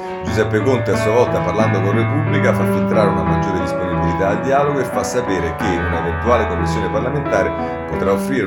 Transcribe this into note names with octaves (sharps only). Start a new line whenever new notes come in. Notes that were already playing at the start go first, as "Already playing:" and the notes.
Already playing: F#3
A2
D4
A3
E3
A2
A2
G3
G3
E3
E3
C#4
E3
F#2
D4
B3
D3
E2
E2
A3
E3
C#3
E4
B3
G3